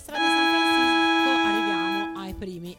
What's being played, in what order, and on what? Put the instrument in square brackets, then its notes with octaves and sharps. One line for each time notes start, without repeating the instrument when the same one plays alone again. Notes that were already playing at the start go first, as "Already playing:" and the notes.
[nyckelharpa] E4 G#5